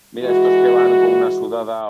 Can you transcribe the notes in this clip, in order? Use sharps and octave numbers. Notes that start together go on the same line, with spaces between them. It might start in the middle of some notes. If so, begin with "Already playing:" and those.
E3 G#3 F#4